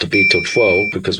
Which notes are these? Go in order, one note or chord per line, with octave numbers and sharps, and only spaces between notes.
D7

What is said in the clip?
to bed till 12 because